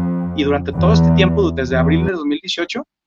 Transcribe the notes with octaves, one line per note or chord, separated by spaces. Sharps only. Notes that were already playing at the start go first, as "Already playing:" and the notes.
Already playing: F2
E2
E2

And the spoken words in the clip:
y durante todo este tiempo, desde abril de 2018,